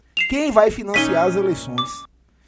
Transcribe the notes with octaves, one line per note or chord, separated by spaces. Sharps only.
C7 E7 F7
A#2 C#4 D#4 B6 D#7 G7
D6